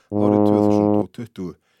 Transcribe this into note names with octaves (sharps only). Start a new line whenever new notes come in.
G#2